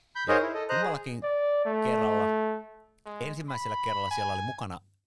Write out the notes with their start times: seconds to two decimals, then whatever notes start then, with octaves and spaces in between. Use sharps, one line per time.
0.16 B5 G6
0.29 D#4 G#4 A#4 C5 C#5 D#5
0.42 E4
0.54 A4 D#5
0.69 C5 D#5 A#5 F#6
0.82 G#4
1.23 D5
1.65 A3
3.05 G#3
3.49 B5
4.11 G#5